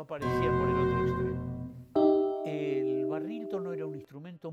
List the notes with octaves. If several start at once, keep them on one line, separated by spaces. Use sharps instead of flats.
F1 B2 F#4 C5
D#4 G4 E5